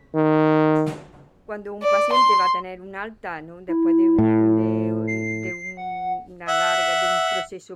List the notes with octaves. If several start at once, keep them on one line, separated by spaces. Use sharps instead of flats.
D#3
D5
C6
E4
A2
C7
F#5
E5 F#5